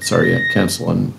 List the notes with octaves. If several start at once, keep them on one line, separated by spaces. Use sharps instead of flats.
A#6
A6
A#6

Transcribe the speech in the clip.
sorry, Council on